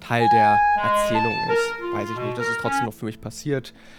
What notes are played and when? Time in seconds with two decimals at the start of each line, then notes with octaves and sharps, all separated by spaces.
0.20 G#5
0.77 G#3
1.14 A5
1.49 A#4
1.81 F4
2.16 B2
2.39 A#4
2.64 C#4